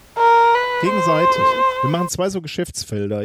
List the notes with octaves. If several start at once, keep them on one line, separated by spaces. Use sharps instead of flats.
A#4
B4
C5